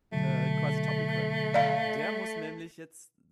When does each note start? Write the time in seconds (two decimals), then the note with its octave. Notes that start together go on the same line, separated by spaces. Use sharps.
0.12 B2 D3 F#3 A3
1.54 D5 F5